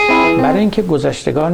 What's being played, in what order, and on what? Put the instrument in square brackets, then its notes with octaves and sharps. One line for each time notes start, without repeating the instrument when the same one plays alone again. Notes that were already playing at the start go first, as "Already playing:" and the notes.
Already playing: [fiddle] G#4
[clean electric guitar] C4 E4
E3
C4